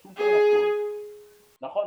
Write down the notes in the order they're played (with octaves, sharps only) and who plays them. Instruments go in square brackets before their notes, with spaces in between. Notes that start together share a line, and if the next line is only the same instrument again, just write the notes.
[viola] G#4